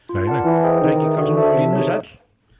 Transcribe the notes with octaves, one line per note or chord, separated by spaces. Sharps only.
F4
A#4 D5 F#5 A5
E3 E4
G#4 C5 D#5 G5
D#3 D#4
G#4 B4 E5
D3 F#4
A4 C5 E5 A5
C3 B3
D#4 G#4 C#5